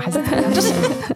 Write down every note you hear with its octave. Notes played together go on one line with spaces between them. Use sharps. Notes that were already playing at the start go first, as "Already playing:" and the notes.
Already playing: B3
D#4
G3 C4
B2
A#3